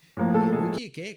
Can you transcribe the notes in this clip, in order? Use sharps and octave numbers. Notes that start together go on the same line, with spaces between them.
A2 F3 A#3
A3 A4
G#3 G#4